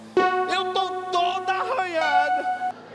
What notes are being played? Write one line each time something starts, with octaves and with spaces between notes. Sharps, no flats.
F#4
F#5